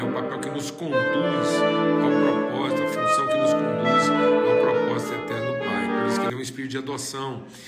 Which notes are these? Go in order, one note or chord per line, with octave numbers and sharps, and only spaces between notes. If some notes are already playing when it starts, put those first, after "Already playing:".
Already playing: D#3 G3 C4
E3 A3 D4 C5
D5
D5
C#5
C5
D#5
E3 A3 D4 D#5
E5
B4
B4
A#4
G#4
C#5
G3 A#3 D4 G#4
A#4